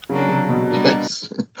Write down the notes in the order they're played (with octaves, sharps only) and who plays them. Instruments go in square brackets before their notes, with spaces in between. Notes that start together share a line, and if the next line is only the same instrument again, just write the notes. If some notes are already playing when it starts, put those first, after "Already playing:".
[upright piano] C#3 [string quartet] F#3 A#3 D4
[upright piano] C3
B2
[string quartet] G3 A#3 D4